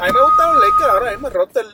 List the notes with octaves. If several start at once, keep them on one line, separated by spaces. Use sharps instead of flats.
D#6